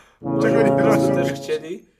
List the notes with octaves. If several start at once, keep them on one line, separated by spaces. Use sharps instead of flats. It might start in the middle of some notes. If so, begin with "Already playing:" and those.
E2 A2 C#3